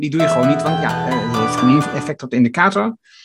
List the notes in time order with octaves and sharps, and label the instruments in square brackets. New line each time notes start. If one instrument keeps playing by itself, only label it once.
[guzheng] E2 [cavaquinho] E5
[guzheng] B2 B3
[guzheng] E2 [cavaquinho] G5
[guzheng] B2 B3 [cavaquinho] A5
[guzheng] B2 [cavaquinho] B5
[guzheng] B3 D4 [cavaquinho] D6
[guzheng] B2 [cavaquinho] D6
[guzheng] B3 D4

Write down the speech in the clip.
Die doe je gewoon niet, want ja, eh, het heeft geen effect op de indicator.